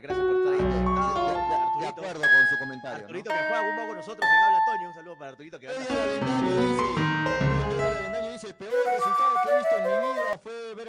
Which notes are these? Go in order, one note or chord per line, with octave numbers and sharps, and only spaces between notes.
F#4
B1
C#6
F4
A5
G#5
D#4
A5
C#4
C3
F#3
B3
C6
D#3
C5
C#2
G#4
E5
B4
F#5
D6
D6
F#5
D5
E5
C5
C6
D#5